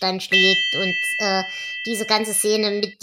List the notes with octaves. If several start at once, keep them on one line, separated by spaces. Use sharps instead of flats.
B6 E7 G7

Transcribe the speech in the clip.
dann schlägt und äh, diese ganze Szene mit